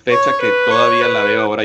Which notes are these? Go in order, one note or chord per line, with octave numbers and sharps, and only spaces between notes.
C#5
B4
C#5
B4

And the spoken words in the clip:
fecha que todavía la veo ahora